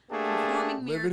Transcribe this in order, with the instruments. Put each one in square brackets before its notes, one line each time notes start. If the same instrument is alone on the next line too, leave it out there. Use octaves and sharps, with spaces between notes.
[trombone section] A3 A#3 D4 G4 G#4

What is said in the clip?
performing miracles.